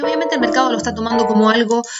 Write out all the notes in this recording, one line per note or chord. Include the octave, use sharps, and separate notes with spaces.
A#4 B4 C#5 E5 A#5
D#4 F4 D5 E5 F5
E2
A4 A#4 D#5 F#5 A5 B5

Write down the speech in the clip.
obviamente el mercado lo está tomando como algo